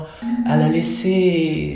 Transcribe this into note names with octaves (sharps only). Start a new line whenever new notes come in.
A#3
B3
A#3
A#3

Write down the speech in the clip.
à la laisser